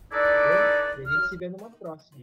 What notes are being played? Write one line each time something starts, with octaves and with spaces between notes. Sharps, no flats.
D#4 E4 A4 B4 D5
F6